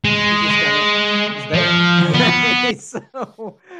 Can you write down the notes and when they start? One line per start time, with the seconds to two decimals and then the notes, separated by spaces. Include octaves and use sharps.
0.05 G#3
0.51 G#3
1.55 F3
2.14 B3